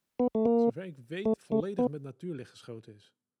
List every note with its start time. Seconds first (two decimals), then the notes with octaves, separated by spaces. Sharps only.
0.20 B3
0.35 A3
0.45 A#3
1.25 A3
1.52 A3
1.79 B3